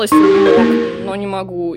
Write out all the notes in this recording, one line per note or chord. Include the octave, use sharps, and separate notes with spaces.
D#4
G4
E4
A#4
A#3